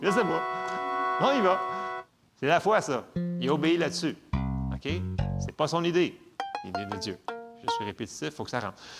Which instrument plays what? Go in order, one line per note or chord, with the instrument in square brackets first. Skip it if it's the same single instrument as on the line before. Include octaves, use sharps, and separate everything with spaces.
[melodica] F#4 B4 E5 C#6
[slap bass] F3
C2
F#2
F#1
[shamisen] G5
G#5
F5
A3
A#3
A#4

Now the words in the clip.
Je ne sais pas. On y va. C'est la foi, ça. Il obéit là-dessus. OK? Ce n'est pas son idée, l'idée de Dieu. Je suis répétitif, il faut que ça rentre.